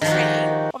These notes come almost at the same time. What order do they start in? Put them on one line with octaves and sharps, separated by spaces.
D#3 F3 D#4 F#4 G4